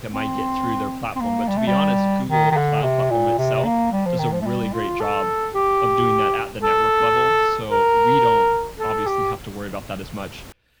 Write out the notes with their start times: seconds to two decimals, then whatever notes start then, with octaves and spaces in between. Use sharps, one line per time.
0.12 C4
1.16 C4
1.21 A#3
1.48 G3
1.58 A3
1.67 G3
2.29 D#3
2.51 D#3
2.57 D3
2.83 C3
3.10 A#2
3.38 C3
3.65 A#3
3.92 G3
4.06 F3
4.19 D#3
4.32 F3
4.42 A3
4.46 G3
4.73 F4
5.01 A4
5.54 G4
6.63 A4
7.71 A#4
8.79 A4
9.07 G4